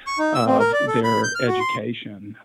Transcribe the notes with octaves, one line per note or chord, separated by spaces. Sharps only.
C#6
D#4
E6
C4
A#4
D5
A4
B5
G6
F6
F#4
C6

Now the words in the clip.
of their education.